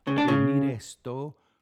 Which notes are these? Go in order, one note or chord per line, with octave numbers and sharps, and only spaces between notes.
C#3
D4
C#3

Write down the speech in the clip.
unir esto